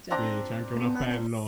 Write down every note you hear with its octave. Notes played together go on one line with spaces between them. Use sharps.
C4 D4 A#5 D6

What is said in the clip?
Cioè, Qui c'è anche un rimane- appello.